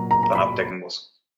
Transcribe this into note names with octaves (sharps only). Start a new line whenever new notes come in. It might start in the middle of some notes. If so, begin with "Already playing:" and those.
Already playing: A#2 F#3 A#5
A#5
A#5
B5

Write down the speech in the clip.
dann abdecken muss.